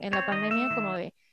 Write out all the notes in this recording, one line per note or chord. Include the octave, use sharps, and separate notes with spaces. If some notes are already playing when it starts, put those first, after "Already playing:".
C4 C#5
D#3 D#5
A3 E5
D#3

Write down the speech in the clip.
En la pandemia, como de,